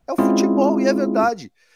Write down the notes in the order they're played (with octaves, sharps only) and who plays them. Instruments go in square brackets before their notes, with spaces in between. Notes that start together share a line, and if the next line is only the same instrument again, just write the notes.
[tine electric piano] G#3 C4 C#4 E4 F4 G#4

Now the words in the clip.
É o futebol e é verdade.